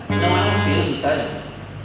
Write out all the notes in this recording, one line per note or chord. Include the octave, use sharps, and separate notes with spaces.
G2 G#3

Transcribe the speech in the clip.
não é um peso, tá?